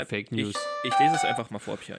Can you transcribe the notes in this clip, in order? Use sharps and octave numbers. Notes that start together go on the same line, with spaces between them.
D5
G5
F#5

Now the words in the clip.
Fake Ich, News. ich lese es einfach mal vor, Pia.